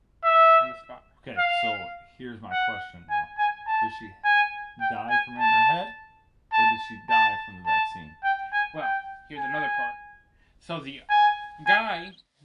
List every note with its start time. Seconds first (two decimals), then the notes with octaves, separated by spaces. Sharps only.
0.24 E5
1.38 F5
2.52 F#5
3.10 G#5
3.38 G#5
3.67 A5
4.25 G#5
4.81 G5
5.10 G#5
5.39 A5
6.53 A5
7.10 A5
7.66 A5
8.24 G5
8.53 G#5
8.81 G5
9.38 G#5
11.10 G#5
11.66 G#5